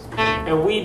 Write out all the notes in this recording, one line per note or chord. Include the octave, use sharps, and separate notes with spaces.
A3